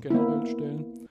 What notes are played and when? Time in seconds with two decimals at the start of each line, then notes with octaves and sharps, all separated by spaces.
0.10 A#3 B3 E4